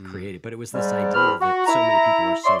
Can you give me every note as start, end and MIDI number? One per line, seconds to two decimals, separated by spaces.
0.74 1.11 44
0.74 1.11 55
1.14 1.30 40
1.14 1.30 60
1.14 1.30 83
1.14 1.30 89
1.41 1.64 66
1.66 2.36 64
1.66 2.36 82
2.44 2.55 73
2.44 2.55 74
2.44 2.55 76
2.44 2.55 84